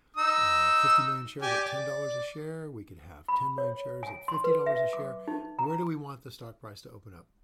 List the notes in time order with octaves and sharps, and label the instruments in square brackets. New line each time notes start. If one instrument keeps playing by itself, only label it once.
[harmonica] D#4 E6
G4 D5 G#5
D5
[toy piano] B5
C#5
G#5
C6
B4
E5
D6
D#4
A#5